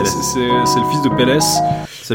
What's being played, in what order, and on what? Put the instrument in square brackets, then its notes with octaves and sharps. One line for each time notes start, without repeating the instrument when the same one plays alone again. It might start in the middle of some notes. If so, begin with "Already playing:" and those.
Already playing: [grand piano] C#2 C#3 F3 B3 F#4 [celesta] B5
[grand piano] C#3 F#3 B3 D#4 F#4 [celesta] B5
[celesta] B5
[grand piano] G#1 G#2 F#3 A#3 D#4
[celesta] G#5
F5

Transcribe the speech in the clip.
Pélès. C'est c'est le fils de Pélès. C'est